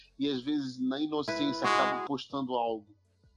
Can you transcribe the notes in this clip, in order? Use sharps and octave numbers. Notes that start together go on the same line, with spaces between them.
E4 B4
G#3 F#4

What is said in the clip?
e às vezes na inocência acaba postando algo